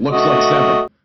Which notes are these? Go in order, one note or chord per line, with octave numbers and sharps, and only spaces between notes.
A3 F#4 D#5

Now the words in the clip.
looks like seven.